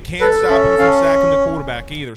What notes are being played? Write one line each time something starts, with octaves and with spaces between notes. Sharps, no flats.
A4 B4
C#4 E5
C#4 F5